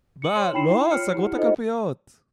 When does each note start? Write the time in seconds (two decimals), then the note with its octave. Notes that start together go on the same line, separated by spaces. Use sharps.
0.22 C#7 F#7
0.34 C#5 C6
0.53 D#4 E4 G5 B5 C7 E7
0.91 F4 C#5 F6 C#7
1.14 E4 G4 F#5
1.34 D#4 F4 A4 C5 D#5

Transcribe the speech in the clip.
מה? לא, סגרו את הקלפיות.